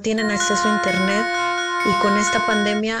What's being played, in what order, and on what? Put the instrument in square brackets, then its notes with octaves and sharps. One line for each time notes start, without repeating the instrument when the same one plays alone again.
[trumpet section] F4 [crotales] A#6
[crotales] F#6
F#6
C#7
A#6
F#6
F#6
C#7
A#6
F#6
F#6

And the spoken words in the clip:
tienen acceso a Internet y con esta pandemia,